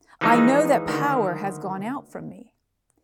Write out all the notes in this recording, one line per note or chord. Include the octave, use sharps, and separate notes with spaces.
E3 F3 G#3 D#4
D2 D#3